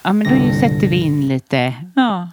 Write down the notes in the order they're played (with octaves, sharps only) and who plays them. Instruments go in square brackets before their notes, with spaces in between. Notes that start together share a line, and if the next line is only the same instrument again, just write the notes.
[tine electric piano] C2 G2 A#2 D3 A#6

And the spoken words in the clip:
Ja, men då sätter vi in lite, ja.